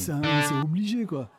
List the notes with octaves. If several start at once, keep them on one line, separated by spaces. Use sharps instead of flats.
D3 D4